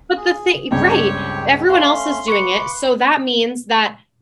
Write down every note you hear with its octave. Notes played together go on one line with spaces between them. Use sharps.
G#4
G1 C#2 C4 G4 C#5 G5
A3 C#4 F5 C6
B4 C#6 D6 C#7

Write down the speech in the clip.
But the thing, right? Everyone else is doing it. So that means that